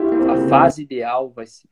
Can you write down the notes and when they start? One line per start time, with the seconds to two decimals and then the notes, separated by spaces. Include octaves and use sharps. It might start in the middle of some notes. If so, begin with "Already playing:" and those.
Already playing: E4 F4 G4
0.12 A#3
0.19 C4
0.34 C#3
0.49 C4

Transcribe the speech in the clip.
A fase ideal vai estar.